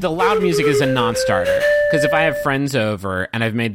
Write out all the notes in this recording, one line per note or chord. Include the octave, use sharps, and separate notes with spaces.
A#4
A4
G#4
G#4
A4
G#4
C5
B4
C5
C#5
D5